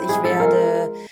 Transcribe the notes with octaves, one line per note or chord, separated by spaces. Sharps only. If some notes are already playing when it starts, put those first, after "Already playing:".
Already playing: C4 E4 C5
G#3 G#4
F3 A4
G#3 A#4